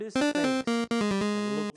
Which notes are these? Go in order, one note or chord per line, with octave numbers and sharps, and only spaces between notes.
C4
D4
D4
C4
A#3
A#3
G#3
G3
G#3